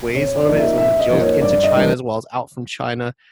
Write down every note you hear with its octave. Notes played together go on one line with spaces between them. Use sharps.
C3 C#5
D5
F3 A#3 D#4
E5
C3 E5
D#5
F3 A#3 D#4
C#5
G2 D5
D#5
E3 G3 A#3 D4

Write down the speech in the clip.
ways a little bit is with the joke yeah. into china as well as out from china.